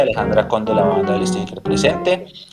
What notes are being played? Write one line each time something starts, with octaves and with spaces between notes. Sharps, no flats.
D#2 C#3 F#3 A#3 C#4 A#4
G1 F#2 C#3 A3 A4
G#3 G#4
G3 G4
F#3 F#4
A#1 A2 F#3 B3 F#4
F1 D#2 D#3 G3 G4
F4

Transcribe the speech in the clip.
Alejandra Conde, la banda del sticker presente.